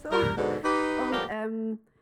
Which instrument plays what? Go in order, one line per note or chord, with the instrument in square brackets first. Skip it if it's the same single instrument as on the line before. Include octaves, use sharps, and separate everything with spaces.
[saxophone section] G3 A#4
G#2 B2 D3
D#4 G4 B4
A2 F3 G3 A#3 B3 G4